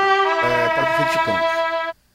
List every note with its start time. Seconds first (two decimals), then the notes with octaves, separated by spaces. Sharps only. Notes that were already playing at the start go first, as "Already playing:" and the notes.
Already playing: G4
0.27 E4